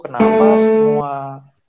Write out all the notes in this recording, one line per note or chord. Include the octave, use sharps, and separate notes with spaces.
A3